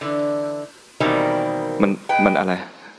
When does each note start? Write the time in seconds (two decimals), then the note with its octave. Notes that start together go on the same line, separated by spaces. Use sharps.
0.01 D3 E3
1.00 B2 D#3 E3 G3 A#3 C4
2.09 G#3 B4 G5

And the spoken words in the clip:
มันมันอะไร